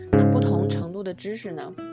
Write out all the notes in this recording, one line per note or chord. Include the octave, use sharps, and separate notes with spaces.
G#2 C#3